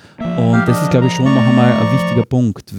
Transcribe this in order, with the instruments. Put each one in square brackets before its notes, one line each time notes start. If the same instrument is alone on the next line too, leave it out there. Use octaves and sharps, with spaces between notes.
[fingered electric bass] F3 A#3 [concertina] E5
[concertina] G4 F5
D4 D#5
A#5
[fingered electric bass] A3 [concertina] D5 A#5 C#6
[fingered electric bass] F3